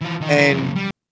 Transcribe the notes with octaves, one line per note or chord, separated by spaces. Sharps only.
E3 F4
D#3 D#4
E4 A#4
F#2 E3
F#2 C#3
G3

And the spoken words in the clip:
and